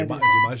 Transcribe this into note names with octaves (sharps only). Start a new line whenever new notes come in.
B5